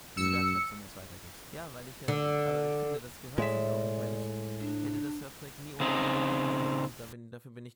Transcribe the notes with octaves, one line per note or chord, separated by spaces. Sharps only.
F#2 E6 C#7
D3
A2 G#3 D5 E5
D4
C#3 C4 D#4